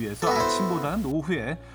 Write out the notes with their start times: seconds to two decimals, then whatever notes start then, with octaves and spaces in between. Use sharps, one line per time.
0.22 A4
0.27 B3
0.31 F#4
0.36 E4
0.40 C5